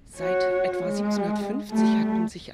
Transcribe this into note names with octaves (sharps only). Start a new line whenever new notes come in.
F#4 C#5
G#3
G3 A3